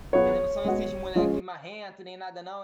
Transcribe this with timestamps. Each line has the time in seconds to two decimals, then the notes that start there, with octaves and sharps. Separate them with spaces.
0.13 F#3 B3 F4 G#4 C#5
0.65 G#3 B3 F#4
1.15 F3 G#3 C#4 F4 G#4